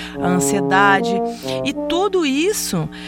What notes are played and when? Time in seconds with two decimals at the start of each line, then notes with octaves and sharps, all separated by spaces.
0.16 C#3
0.98 A#3
1.44 C3
1.76 D4